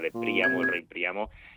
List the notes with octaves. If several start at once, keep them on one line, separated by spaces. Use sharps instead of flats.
A#2
C3 G#6
G#6